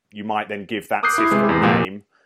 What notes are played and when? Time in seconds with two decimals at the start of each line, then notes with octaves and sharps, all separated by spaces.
1.03 D6 D#6 F#6 G6 C7
1.18 E4
1.31 C3 G#3 B4
1.49 E2
1.63 A#2 F3 G4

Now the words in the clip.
You might then give that system a name,